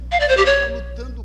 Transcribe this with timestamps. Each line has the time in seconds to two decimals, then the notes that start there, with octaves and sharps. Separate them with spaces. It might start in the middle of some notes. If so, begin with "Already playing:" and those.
0.12 F5
0.20 D5
0.29 C5
0.37 G4
0.46 C#5